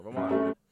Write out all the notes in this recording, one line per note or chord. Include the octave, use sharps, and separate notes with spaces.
F#2
A3